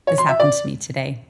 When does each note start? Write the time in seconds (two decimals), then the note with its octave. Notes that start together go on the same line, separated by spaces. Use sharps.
0.07 C#5
0.18 C6
0.29 E5
0.40 D5